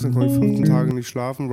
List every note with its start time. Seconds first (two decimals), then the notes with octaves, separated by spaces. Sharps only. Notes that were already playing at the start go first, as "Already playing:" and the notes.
0.01 B2
0.21 C#4
0.42 G#3
0.63 D#3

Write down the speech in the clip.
Dann konnte ich 15 Tage nicht schlafen.